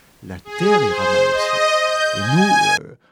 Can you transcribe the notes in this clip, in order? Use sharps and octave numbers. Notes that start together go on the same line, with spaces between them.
G#4
C5
D#5
G6
G#5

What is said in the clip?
la terre ira mal aussi. Et nous, euh,